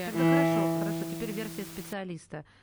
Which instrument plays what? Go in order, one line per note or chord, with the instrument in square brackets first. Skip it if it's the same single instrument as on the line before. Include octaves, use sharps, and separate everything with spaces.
[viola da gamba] E3